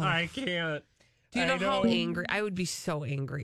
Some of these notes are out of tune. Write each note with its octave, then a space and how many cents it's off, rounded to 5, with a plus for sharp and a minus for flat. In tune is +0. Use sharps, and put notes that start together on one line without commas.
A#3 -20